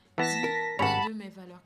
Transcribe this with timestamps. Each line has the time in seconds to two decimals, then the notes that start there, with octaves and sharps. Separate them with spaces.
0.18 E3 B3 A5 A#6 B6
0.44 A#4
0.79 G#1 G2 C#4 C#5 F#5 A5 B5